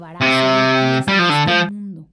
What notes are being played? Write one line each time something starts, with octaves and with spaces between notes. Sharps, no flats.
C3
G3
F3
D3
F3